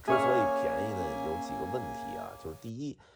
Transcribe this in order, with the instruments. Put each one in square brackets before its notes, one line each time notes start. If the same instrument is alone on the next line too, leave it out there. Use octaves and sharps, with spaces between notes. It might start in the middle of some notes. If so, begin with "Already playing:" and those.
[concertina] A#3 G#5 [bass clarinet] C#4 [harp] G#4 C#5 [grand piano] E5 C#6 F6